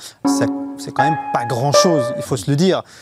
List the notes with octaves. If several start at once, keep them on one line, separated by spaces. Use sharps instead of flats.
C#4
G#5
D5